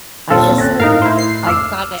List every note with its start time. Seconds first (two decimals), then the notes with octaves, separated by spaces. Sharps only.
0.30 D#1 C4 F4 A4 C5
0.58 F#6 A6 A#6
0.80 A2 D#4 A#4 F5
1.02 E4 C5
1.19 C7
1.46 D6 E6 F6